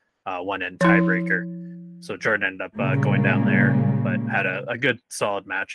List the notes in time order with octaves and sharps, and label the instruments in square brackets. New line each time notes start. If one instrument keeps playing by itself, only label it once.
[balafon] F3 E4
[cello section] A#2 C#3 G3 G#3 A#3